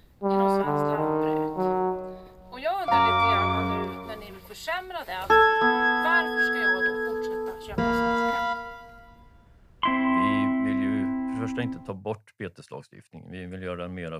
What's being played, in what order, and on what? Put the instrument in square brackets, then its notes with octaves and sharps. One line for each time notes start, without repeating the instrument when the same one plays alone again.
[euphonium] G3
D3
D#3
F#3
[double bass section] F#2 [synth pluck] F5 A#5 [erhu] D6
[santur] A4 [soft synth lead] G#6
[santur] B3
[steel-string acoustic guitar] A#3 [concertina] F5 B5
[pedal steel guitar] C4 E4 C6